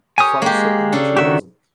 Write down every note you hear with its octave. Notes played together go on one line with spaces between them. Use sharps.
G4 A#4 C#5 G#5 D#6
G#3 A#3 G4
C#3 D4 A4
D#3 F#4 G4 E5